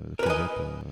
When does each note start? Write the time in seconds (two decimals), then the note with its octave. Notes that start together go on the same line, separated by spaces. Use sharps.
0.19 A#4
0.23 B4
0.26 G#5
0.30 D#5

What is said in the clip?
close-up euh,